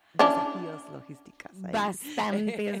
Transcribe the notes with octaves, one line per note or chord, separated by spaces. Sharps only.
C#4 D4 E4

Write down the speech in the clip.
desafíos logísticos. ahí. Bastantes